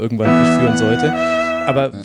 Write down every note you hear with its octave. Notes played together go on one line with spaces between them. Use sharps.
E2 E3 B3 E5
F#5
E5